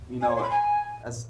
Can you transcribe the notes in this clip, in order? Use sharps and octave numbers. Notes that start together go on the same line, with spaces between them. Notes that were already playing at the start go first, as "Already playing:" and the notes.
G#5
C#5
C6
B5
G#5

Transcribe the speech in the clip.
you know, as,